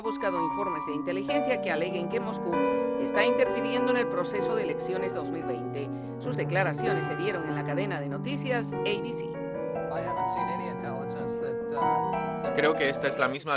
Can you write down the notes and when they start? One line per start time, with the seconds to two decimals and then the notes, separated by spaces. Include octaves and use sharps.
0.04 C#4 B5 D6
0.20 B5 D6
0.25 C#3
0.35 A#5 C#6
0.46 C#3 D6
0.59 C#6
0.66 C#3 B5 D6
0.87 C#3
1.08 C#3
1.28 A#3 D5 F#5
1.49 G3
1.69 E3
1.90 G3
2.11 G3
2.31 A#3
2.52 C#4 B4 D5
2.73 A#3
2.94 C#4
3.14 C#3 B4 D5
3.35 A#3
3.45 G4 B4
3.56 C#3
3.76 B3 G4 B4
3.97 E3
4.17 B3
4.33 B4
4.38 E3 F#4 A#4
4.59 B3 G4
4.79 B3 F#4
4.96 A#4
5.00 B2 G4
5.12 F#4
5.21 C#4 G4
5.41 B2 F#4
5.63 B2
5.83 C#4
6.03 A#3
6.24 D3
6.45 D3
6.65 D3
6.78 F#4
6.86 D3 G4
7.07 D3
7.27 D3
7.48 D3
7.69 C#4
7.90 D3
8.10 G3
8.31 D3
8.51 C#4
8.72 E3 F#4 A#4
8.93 E3
9.13 A#3
9.34 C#4 A#4 C#5
9.54 E3 B4 D5
9.75 E3 E5 G5
9.96 A#2 C#5 E5
10.07 B5
10.16 A#2 F#5 A#5
10.37 F#3 G5 B5
10.58 A#3
10.79 A#2
10.99 A#3
11.20 A#3
11.41 A#3
11.61 A#3
11.77 B5
11.81 E3 F#5 A#5
12.02 G3
12.13 E5 G5
12.24 A#3
12.44 B3 C#5 E5
12.64 E3
12.75 E5 G5
12.85 B3
12.95 D5
13.06 E3 C#5 E5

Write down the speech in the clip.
buscado informes de inteligencia que aleguen que Moscú está interfiriendo en el proceso de elecciones 2020. Sus declaraciones se dieron en la cadena de noticias ABC. Creo que esta es la misma